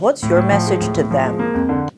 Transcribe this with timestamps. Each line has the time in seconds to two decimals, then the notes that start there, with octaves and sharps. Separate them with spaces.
0.22 A2
0.36 A2
0.52 F3
0.66 G#3
0.81 A2
0.95 A2
1.11 F3
1.25 G#3
1.39 A#3
1.54 F2
1.69 D3